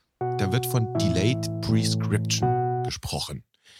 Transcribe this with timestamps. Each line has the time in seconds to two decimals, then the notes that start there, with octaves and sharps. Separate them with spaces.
0.21 B2 F#4 F#5
0.95 A2 E3 E4 E5
1.69 A2 E3
2.42 B2 F#4 F#5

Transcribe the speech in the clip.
Da wird von Delayed Prescription gesprochen.